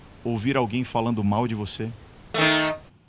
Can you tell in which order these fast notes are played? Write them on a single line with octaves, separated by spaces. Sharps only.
A3 D#3 D#4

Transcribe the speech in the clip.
ouvir alguém falando mal de você?